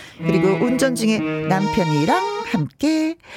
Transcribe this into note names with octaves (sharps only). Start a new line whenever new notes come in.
E3
D#3
A#4